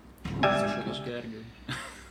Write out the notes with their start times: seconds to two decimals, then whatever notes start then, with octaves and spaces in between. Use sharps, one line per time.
0.25 D1 F4
0.43 C#3 G3 G#3 E5 G#5